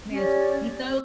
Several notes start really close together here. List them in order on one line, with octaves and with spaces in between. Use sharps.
C#4 G4 C#5 D5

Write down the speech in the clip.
mesmo. Então eu